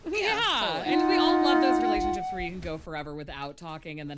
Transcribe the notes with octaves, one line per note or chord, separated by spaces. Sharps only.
D#4 F4 F#5